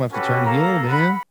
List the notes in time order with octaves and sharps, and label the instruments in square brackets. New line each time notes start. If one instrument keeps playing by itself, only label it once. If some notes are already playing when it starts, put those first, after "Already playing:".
[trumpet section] C#4 F#4 G4 A4 B4 C#5
A#3 A4 A#5
F#5 B5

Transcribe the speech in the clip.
I have to turn heel, man.